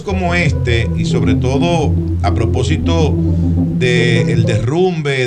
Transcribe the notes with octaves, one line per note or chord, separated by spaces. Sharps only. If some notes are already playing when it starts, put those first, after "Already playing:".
E2 C5
B4
C3
C5
E2 B4
E2 C5
B4
E3
C3
G#4
E2 C4
C3
C4
E3
F2 D4
E4
F2
C3 E4
F2 F4
G#4
F2
B3
F2 C4
E3 D4
E4
F2
D4
E3
C4
E3 C4
E3
C3 A4
E3 B4
G#2
C5